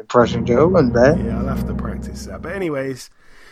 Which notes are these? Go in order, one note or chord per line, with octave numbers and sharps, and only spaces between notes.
C2 F2 B2 G#3 A#3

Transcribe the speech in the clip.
impression, Joe. Wasn't bad. Yeah, I'll have to practice that. But anyways,